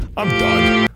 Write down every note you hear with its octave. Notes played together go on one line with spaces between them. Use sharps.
A2 F3 G4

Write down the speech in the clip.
I'm done.